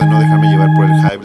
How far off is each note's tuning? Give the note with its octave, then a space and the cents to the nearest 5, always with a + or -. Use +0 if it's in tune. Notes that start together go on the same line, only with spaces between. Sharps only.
D#3 +0 G#5 +0